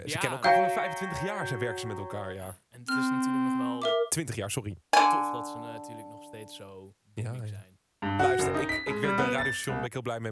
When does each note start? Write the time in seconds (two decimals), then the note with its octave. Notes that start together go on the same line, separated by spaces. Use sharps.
0.44 F#3 F5 G5
2.88 C4 F6
3.82 A#4 E5 D6
4.93 D3 G#5
8.02 G2
8.19 F#4
8.39 F#1
8.54 D#4
8.69 B6
8.87 G#3
9.04 G3
9.18 B3
9.38 A6
9.69 C2